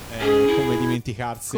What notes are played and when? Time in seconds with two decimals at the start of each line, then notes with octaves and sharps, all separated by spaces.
0.20 C#4 G#4
0.46 E4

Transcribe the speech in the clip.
Eh, come dimenticarsi?